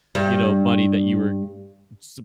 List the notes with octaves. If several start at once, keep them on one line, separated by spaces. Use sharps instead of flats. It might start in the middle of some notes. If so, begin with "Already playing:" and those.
G2 G3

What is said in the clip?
you know, money that you were,